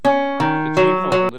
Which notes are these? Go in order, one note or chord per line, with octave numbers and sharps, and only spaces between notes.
C#4
D#3
F#3
F#3